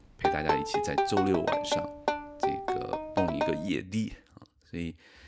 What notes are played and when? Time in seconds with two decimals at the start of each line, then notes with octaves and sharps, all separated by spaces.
0.25 G4
0.49 A4
0.74 G#4
0.98 G4
1.17 F#4
1.34 E4
1.47 D#4
1.53 D4
1.72 D4
2.08 D4
2.43 G4
2.68 F#4
2.93 D#4
3.17 D#4
3.28 E4
3.41 D#4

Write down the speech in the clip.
陪大家一起在周六晚上这个蹦一个夜迪啊，所以